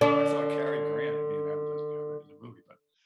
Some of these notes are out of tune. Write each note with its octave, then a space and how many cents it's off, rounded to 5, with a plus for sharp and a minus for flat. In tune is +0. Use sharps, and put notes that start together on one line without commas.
D3 +30 D4 -40